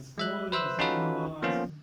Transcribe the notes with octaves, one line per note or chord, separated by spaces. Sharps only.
G#3 E5 F#6
B4 C5 E5 E6 F#6
C#4 D#4 F4 F#4 A4 B4
F3 A#3 B3 C#4 F4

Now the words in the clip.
Scroll, das hatte man damals.